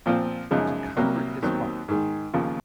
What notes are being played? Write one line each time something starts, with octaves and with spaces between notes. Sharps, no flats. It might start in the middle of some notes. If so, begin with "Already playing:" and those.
A#2 F3 C4 F4
F#2 C#3 F3 G#3 D#4
C2 C3 F#3 A#3
D#2 D#3 F#3 C4
G#2 D#3 G#3
D#2 C#3 F3 A#3 F4